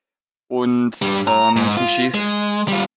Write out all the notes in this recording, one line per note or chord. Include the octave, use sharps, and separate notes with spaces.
G2 G3
A#5
G#2
F4
G#3
G3 F4